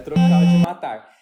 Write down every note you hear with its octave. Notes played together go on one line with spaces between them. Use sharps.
F3